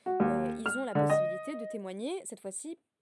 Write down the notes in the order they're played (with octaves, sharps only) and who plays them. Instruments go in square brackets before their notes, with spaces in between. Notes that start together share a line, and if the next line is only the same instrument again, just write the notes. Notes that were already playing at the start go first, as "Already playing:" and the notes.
[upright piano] F#4
D#2
F6
D3
D#5